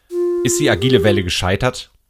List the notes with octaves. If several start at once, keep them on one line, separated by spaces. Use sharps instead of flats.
F4
G#4
G4
F4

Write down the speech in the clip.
Ist die agile Welle gescheitert